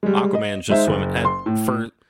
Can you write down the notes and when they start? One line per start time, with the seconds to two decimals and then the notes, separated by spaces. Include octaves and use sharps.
0.03 G3 G#3
0.35 D#5
0.70 G#3 D#4 C5 E5
0.87 F#1
1.25 C6
1.46 A2